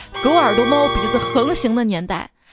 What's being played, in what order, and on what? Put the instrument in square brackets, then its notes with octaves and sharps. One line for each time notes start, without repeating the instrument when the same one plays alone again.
[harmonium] A#2 [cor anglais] G4 [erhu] C#6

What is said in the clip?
狗耳朵猫鼻子横行的年代，